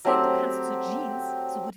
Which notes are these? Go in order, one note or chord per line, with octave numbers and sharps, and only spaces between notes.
F#3 A3 C4 G4